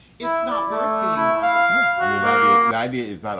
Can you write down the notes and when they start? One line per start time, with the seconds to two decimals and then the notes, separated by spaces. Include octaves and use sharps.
0.23 E4
0.50 D5
0.71 A3
1.17 E4
1.43 F5
1.99 F#4
2.22 A#3